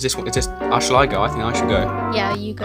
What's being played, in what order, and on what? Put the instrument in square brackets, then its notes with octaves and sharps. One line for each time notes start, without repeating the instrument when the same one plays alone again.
[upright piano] F#3 [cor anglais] F#4
[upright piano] A#3 D4 G4 A#4
[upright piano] D3 [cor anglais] F4
[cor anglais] F#4
[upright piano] F#3 A#3 D4 [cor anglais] G4
[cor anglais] F#4
F4
[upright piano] A#3 [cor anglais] E4
[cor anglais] F4